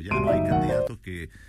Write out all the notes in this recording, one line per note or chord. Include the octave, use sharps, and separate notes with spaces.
E1 C2 C6 D7 D#7
F#1 D#4 E5
B1 D#3 F#5
C5 D5